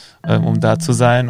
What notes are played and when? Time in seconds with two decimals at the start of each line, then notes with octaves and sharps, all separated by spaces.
0.24 E3